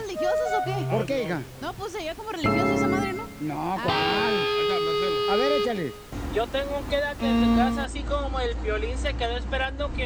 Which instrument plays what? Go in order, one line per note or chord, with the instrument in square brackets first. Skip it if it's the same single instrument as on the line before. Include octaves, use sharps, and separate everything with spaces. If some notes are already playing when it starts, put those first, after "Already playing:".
[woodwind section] D#5
F#5
C3
[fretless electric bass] A#1 G#2 A3 [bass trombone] C#3 [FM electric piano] E6 C7
[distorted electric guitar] G#4 G5
[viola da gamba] A#3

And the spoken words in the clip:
religiosos o qué? ¿Por qué, hija? No, pues ella como religioso esa madre, ¿no? No, Ah, ¿cuál? Ahí está, Marcelo. A ver, échale. Yo tengo un quédate en tu casa, así como el violín se quedó esperando que